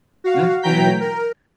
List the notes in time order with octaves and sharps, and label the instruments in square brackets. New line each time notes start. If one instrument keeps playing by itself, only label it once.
[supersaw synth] F#4 F5
E3 F#3 G5 A#5 G6 B6
A#4